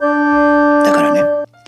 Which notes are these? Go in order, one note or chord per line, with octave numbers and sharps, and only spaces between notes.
D4 D5 G6